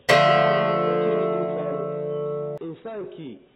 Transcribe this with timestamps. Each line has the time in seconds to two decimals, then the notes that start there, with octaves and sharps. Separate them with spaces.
0.09 D3 F3 A3